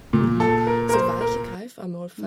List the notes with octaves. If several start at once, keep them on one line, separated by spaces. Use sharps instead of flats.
A#2
A4
A#4
A#4
C5
A#4